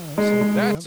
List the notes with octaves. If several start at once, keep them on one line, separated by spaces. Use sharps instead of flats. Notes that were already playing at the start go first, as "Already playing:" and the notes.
G#3
G#3